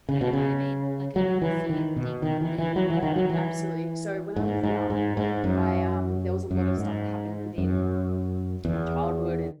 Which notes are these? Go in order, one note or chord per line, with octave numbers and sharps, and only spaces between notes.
C#3
B2
C#3
F#3
E3
D#3
B2
D#3
E3
E3
F#3
E3
D#3
F#3
E3
G#2
G#2
G#2
G#2
F#2
F#2
G#2
F#2
E2